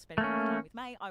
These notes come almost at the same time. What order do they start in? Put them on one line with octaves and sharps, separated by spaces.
A3 A#3 C#4